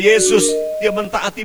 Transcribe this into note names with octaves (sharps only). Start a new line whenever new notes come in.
D5
F#4
D4
A#4
D#5